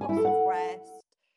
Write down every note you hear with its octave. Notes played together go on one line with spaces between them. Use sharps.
G#5
E4
A4
F#5